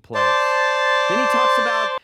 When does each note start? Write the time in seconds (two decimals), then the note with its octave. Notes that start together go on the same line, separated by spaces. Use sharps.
0.14 C5 D5 A5